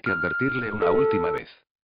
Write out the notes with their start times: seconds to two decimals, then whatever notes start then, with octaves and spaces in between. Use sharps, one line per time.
0.06 F6
0.82 A4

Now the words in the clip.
que advertirle una última vez.